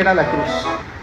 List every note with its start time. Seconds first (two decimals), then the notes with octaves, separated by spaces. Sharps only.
0.18 B2 D4 D#5
0.46 B3 C4 E5
0.64 A2 C4 E4 G#4 C#6 D#6